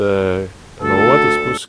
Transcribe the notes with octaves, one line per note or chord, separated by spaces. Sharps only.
D2 A4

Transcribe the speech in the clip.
uh, no otras puses,